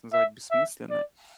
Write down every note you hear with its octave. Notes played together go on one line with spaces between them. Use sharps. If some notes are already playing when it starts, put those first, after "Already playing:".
E5
E5
D5